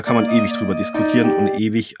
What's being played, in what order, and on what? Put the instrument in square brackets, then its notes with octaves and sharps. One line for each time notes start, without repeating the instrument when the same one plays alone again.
[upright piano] A#3 [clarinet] D5
[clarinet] D#5
D5
D#5
[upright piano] D#4 [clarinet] D5
[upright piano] G4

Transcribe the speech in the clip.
kann man ewig drüber diskutieren und ewig